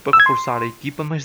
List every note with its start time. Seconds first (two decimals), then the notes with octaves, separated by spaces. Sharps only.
0.13 E6
0.20 G#6
0.26 C6